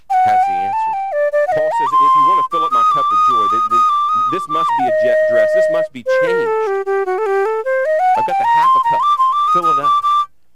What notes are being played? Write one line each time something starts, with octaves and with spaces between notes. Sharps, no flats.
G5
F#5
G5
A5
G5
D5
D5
F#5
D#5
A#5
D6
C6
D6
D#6
D6
D#6
D6
D#6
D#6
D6
D#6
D6
D6
A#5
F#5
D#5
C5
A#4
A4
G4
G4
F#4
A4
G4
A4
C5
D#5
F#5
A5
G5
A#5
C6
A#5
C6
D6
C6
D6
D#6
D#6
D6
D6